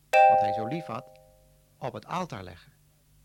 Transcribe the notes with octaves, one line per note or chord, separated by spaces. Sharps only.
C5 D#5 G5 E7